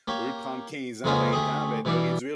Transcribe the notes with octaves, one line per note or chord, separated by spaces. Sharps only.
A#3 G4 C#5
F2 C#3 G#3 A#3 B3 C#4
D2 A3 G4 G#4
B2 E3 G3 D4